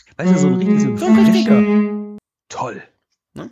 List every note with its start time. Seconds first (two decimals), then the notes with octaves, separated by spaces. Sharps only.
0.24 F#3
0.66 G#3
1.06 A3
1.47 G#3